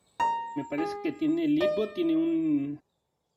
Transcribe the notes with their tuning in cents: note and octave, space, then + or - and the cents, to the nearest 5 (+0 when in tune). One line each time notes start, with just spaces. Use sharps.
A#5 -10
G#4 -30
D#5 -45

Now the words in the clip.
me parece que tiene el Litbo, tiene un,